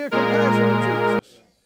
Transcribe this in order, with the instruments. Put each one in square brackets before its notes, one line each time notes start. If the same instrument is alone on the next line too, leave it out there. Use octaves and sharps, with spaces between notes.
[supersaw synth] A#2 G#3 A#4